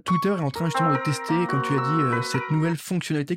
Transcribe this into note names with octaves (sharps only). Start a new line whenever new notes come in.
C#6
A#4
C4
A#4
A#3
F#4
E6
B4
A#4